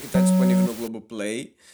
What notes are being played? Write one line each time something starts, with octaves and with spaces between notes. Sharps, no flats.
F#3